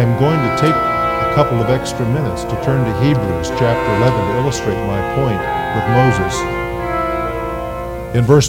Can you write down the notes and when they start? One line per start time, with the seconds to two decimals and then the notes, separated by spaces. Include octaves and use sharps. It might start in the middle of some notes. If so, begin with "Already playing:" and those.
Already playing: C3 F3
0.20 E4
0.67 A#2 F3
1.61 A#2 F3 C#4
2.07 E4
2.54 C3 E3
3.48 C3 E3 F4
4.42 A#2 F3 G4
4.90 G#4
5.37 C3 F3 G#4
5.84 G4
6.30 A#2 F3 F4
6.78 E4
7.24 A#2 F3 E4
7.72 F4